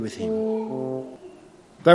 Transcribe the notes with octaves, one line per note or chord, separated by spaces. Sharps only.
A3
C3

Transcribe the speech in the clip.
with Him. They